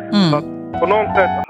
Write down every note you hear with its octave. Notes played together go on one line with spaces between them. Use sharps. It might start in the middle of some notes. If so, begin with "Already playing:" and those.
Already playing: A2 G3 D#5 F5
E3
B3
F#2 E5 F#5
F5 G5
F#2 A5
F#5 G#5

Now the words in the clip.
Mm. Så på något sätt,